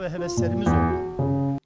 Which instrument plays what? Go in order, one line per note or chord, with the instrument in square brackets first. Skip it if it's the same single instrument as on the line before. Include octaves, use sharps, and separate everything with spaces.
[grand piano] F4
A#2
E2
F#4
C#3